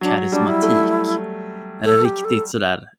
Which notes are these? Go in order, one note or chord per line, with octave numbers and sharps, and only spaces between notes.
F#3 D4
G3 D4
E4
A3
A4
G4
A4